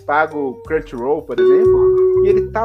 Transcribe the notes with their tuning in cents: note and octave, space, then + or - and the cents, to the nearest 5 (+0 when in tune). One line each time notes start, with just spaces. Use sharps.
F#4 +10